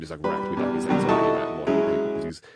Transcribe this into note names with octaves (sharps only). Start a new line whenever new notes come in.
G3 B4
E2 G3
B2 D#3 F#3 G3
E4 F#4 A4 D#5 A5 C#6
F#3 G#3 C#4 E4